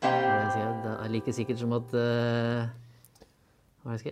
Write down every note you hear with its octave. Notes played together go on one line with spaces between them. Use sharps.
B2 A#3 C4 G4 D#5 G5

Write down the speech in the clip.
hva er det jeg sier? Det er like sikkert som at eh, Hva er det jeg skal